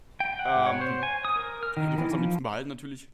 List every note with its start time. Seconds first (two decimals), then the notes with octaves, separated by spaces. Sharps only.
0.20 G5
0.39 F#5
0.66 C#5
0.81 C5
1.03 G#5
1.25 D#6
1.36 A#4
1.63 F6
1.77 D#3
1.98 E3
2.13 F3